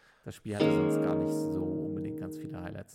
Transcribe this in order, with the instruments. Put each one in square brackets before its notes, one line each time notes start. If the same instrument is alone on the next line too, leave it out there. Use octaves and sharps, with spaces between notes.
[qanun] D#3 G#3 A#3 C#4